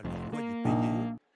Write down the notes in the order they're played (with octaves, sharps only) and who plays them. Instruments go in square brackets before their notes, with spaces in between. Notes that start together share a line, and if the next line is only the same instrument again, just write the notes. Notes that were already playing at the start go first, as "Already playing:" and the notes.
[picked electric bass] F1 F2
A#3
[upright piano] A#1 D#4